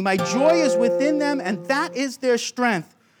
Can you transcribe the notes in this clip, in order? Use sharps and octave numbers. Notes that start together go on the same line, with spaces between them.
F3 G4